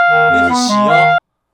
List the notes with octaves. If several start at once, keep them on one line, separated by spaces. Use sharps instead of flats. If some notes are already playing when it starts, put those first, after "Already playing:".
Already playing: F5
D#3
F2
B3
G#3
D#3 F5